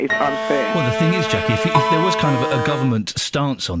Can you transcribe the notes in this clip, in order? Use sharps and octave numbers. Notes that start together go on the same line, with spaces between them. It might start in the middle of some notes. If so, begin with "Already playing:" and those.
A3 A#6
B5
D#3